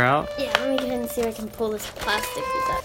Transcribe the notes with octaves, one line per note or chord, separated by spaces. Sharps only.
D5
B4
C5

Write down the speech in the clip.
out? Yeah, let me go ahead and see if I can pull this plastic piece out.